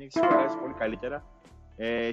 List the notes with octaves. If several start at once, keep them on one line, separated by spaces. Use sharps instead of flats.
E4
F4
D4 E4